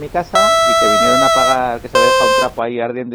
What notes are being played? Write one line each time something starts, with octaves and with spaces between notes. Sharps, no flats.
E5
C5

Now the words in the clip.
mi casa y que vinieron a pagar que se había dejado un trapo ahí ardiendo